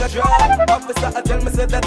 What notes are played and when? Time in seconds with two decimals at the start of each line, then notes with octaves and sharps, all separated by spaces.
0.22 C#6
0.31 A#5
0.40 A5
0.49 G5
0.59 E5
0.68 F5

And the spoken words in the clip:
a draw. Officer, I tell me say that